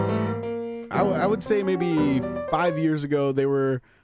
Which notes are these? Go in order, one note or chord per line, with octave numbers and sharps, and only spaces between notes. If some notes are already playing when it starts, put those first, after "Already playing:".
Already playing: G#2 E3 G3
A3
A#3
A#3
E2 C3 E3 G3 B3
C4
C#4
F#4
G4
A#4
E2 B2 G3 B4
C#5
D5
D5
C5
C5
C#5